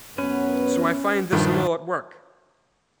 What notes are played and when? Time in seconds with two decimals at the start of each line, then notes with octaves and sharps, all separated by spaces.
0.18 F#2 B3 C#4 B4
1.32 A#1 G2 D#3 F3 A#3 E4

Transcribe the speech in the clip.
So I find this law at work.